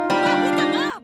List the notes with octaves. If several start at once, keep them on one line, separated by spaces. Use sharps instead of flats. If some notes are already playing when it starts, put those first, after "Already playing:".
Already playing: D#4 F4
G3 G4
D4 D5
F5
D#4 D#5